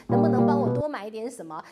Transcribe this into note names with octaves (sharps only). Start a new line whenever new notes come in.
A#2 G3 A#3
A#2 G3 A#3
B2 B3